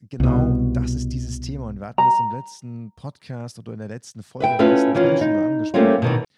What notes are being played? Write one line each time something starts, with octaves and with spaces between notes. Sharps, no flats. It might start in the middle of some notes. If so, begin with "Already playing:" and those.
C2 B2
A#5
B4 E5 G5
A3 C#4 E4 F4 B4
D#3 E3 C#4 F4
D#4
G3 A3 A#3 C4 C#4 F4
B2 D#3 E3